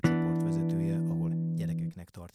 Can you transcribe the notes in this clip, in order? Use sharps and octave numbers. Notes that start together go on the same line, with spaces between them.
E3 B3 D4